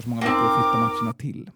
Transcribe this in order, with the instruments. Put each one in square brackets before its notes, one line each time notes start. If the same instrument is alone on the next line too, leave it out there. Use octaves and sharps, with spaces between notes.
[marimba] F2 D#4 [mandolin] A#3 C4 [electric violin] A#4 D6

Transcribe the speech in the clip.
så många veckor att flytta matcherna till.